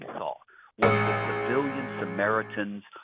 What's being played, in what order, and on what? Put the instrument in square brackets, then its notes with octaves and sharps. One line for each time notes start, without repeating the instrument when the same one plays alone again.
[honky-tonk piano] A1 G#3 C#5 D#6 E6 C#7